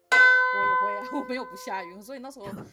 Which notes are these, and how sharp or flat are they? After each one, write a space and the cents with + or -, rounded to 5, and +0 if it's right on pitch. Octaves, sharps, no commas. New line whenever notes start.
B4 +45